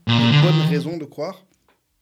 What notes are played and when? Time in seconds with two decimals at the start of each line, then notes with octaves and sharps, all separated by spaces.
0.08 A#2
0.19 A#2
0.31 D3
0.42 D#3